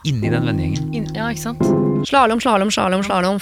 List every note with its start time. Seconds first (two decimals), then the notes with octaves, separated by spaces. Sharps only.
0.22 D#3 C4 F4
1.60 D3 E3 G3 G#3 C4 F4